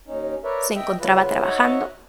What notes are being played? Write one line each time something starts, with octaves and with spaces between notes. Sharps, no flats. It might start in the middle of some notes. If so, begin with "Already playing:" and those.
D#2 C#4 D#4
A#4 B4 C#5 D5 E5
D#5 E5 G5
C#3 F#3 F4 B4
D#4 F#4 C#5 D#5 E5 F#5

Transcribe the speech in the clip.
se encontraba trabajando,